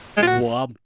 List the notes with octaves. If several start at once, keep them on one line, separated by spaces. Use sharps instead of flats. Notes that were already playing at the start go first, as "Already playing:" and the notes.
G#3
F4
F#4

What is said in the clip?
我